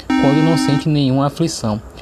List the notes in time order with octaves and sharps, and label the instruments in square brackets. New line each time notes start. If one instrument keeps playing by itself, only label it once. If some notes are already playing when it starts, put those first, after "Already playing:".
[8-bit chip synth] C4 D#4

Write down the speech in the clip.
quando não sente nenhuma aflição,